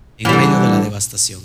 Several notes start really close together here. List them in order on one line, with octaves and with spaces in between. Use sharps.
E3 G3 D3